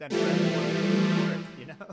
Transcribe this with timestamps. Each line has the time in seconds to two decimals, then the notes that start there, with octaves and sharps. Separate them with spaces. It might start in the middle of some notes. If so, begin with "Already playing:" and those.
0.10 E3 F3 G3 A3